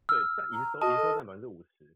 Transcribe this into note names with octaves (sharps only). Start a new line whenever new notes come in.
E6 F6
A#5
F#4 D#5 A5
A4